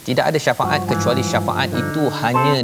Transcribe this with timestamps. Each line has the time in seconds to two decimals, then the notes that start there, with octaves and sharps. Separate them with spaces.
0.63 G2 F3 F#4
0.88 G#2 E3
1.72 D3 D#4
2.34 C4 A4 C5 A5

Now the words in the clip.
Tidak ada syafaat kecuali syafaat itu hanya